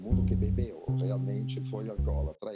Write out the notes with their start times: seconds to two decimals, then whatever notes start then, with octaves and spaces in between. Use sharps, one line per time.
0.10 F1 C2 G2 F#3
0.88 C3
1.98 C#2